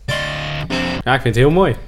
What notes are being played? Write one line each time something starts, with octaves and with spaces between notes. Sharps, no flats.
D2 D5 D#5 C6
F2 C3 C4 D4